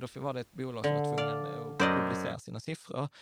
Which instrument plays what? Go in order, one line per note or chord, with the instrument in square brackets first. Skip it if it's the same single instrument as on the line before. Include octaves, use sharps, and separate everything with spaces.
[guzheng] D3
D5 F5
[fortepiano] F#2 [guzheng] C5 D5 D#5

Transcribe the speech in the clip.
Då var det ett bolag som var tvungna att publicera sina siffror.